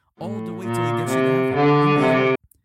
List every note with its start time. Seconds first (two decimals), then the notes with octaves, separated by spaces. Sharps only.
0.18 A2
0.63 A#2
1.08 C3
1.54 D3
1.99 C3